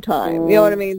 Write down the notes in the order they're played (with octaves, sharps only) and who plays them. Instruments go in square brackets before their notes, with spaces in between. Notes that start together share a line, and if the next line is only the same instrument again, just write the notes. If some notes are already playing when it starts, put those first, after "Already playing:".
[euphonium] E3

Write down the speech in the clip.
time. You know what I mean?